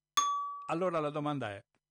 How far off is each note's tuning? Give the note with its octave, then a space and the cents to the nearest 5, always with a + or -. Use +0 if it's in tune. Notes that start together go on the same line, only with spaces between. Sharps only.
D6 -45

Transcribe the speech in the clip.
Allora la domanda è,